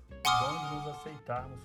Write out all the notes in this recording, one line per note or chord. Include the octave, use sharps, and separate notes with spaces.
F#5 G#5 C6 D6 D#6 F6